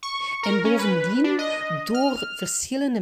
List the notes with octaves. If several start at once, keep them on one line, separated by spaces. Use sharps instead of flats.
C#6
A#4
C#4
B4
D4
D#5
F6